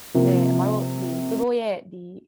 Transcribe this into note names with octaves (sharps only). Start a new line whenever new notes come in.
C3 F3 A#3